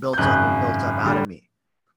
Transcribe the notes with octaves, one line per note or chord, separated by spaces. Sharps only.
G6
G#1 F#2 C#3 F#6
D3 G3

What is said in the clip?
built up and built up out of me.